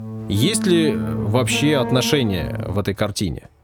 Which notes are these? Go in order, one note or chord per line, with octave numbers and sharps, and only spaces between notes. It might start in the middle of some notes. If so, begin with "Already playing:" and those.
Already playing: A2
A3
A2
A#3
A2